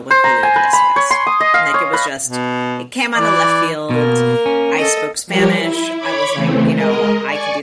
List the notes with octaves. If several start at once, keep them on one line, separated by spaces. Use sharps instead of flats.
C5
A#5
G#5
B4
B5
C#5
C6
D#6
D#5
F5
C#5
B4
B2
E3 D5
B2 A#3 A#4
C#4
A4 D#5
F3 G3 G4 A#4 C#5
E4
C#5 B5 D6 G#6
C#3 E3 A3 C4
G#3 A#4 D#5
D5 G#5 C#6